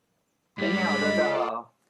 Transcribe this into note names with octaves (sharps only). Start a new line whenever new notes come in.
G2 G3 G#3 D5 B5
F4 A4 D5 D#5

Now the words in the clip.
哎，你好，大家好。